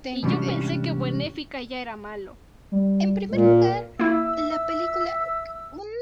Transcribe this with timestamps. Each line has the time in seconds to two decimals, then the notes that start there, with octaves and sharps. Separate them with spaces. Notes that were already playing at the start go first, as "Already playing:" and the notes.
0.23 E2 G#2 C3 G3 C#4 D4
2.72 G3
3.31 A#2 G#3
3.45 A#4
3.99 A#3 E4 E5 E6